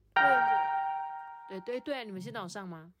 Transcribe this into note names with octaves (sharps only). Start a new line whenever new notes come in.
G5 A#5 F6